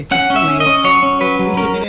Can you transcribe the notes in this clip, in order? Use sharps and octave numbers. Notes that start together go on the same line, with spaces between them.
C#4 F#5
C#4
E5
C#4
D#5
C#4
F#3 C#5
C#4
F#3 B4
F#3
C#4 A#4